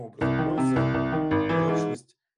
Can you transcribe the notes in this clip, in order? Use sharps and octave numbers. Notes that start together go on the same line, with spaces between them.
C2
D#3
C3
C2
C2
D#3
G#1
E3
G#2